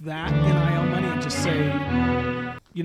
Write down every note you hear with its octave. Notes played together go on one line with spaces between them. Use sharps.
D2 C#3 E3 D4
F#2 E3 B3
F#2 D3 C#4
E2 B2 B3